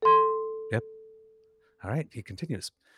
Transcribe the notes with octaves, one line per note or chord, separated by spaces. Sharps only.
A4 C6